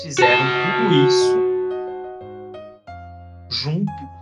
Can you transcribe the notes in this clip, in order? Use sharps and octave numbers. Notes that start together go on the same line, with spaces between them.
F#4 A5